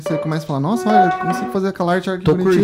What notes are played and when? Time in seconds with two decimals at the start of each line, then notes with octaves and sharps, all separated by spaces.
0.06 D5
0.72 F#4
0.89 F#5
1.30 B3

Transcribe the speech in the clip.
Você começa a falar, nossa, olha, eu consigo fazer aquela arte aqui Tô bonitinho.